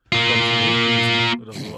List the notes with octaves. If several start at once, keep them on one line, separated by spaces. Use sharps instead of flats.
A#3 F4